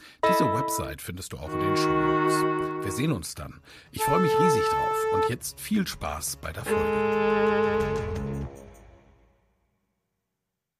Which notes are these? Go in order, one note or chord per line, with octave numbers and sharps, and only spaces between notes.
E4 A4 D#5 B5
D#3 F#4
A4
G#3 A4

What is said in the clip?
Diese Website findest du auch in den Show Notes. Wir sehen uns dann. Ich freue mich riesig drauf und jetzt viel Spaß bei der Folge.